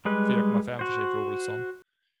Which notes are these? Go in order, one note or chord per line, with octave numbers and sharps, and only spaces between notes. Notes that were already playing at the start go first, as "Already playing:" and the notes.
G3 G#3 B4
F#4 C5